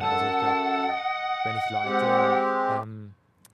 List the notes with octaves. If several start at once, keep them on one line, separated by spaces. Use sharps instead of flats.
F#2 A4 F#5 A5
D#5
G#3 C4 G4